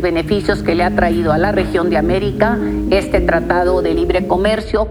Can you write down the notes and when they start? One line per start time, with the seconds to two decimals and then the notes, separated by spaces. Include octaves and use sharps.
0.23 D#3
0.50 G#2
0.76 G#3
1.02 G#2
1.28 D#3
1.55 D#4
1.82 G#3
2.08 C3
2.34 G#3
2.60 D#4
2.87 C4
3.13 F3
3.39 C4
3.66 G#4
3.92 F4
4.19 G3
4.45 G3